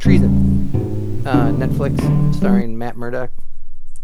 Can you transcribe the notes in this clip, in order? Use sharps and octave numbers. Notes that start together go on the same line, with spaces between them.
E2 C#3 G3 C#4
G#2 B2
E1 D2 C3 D4
B1 D3
G3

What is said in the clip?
Treason. Uh, Netflix, starring Matt Murdock.